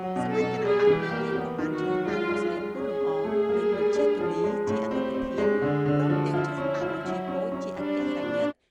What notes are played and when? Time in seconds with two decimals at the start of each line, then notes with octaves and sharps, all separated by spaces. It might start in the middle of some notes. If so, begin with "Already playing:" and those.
Already playing: F#3
0.16 B2
0.28 A4
0.40 B2
0.64 G3 G#4
0.87 E3
1.00 G4
1.11 A#3
1.35 B3
1.59 D#3
1.70 F#4
1.83 F#3
2.06 G#3 F4
2.29 G#3
2.42 F4
2.54 G#3
2.77 C#4 G#4
3.01 C#4
3.24 A3
3.49 A#3
3.72 G3
3.96 D4
4.20 F3
4.44 G#3
4.67 A2
4.91 C4 G4
5.14 C4
5.27 G4
5.38 G#3
5.62 D3 G#4
5.86 D3
5.97 F#4
6.09 F3
6.33 E4 F4
6.57 C#4
6.81 F4
7.04 F#3
7.28 C#4
7.52 C#4
7.76 G3 D4
8.00 C4
8.23 A#2